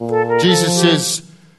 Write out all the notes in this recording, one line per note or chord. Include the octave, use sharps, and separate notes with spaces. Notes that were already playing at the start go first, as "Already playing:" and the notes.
Already playing: A#2
A4
A#4
F3 A4
G4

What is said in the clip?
Jesus says,